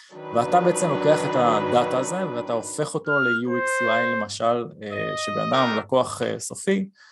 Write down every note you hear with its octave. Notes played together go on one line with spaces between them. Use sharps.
D#3 F#3 D4 B4
F6
C5
D#5
D4 D#4 G4 A4 A#4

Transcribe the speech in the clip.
ואתה בעצם לוקח את הדאטה הזה ואתה הופך אותו ל-UX UI למשל, אה, שבן אדם, לקוח סופי,